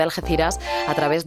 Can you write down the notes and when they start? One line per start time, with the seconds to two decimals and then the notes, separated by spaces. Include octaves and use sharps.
0.22 B1 G5
0.63 F4 D5 G5 A5 B6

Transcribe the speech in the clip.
Algeciras a través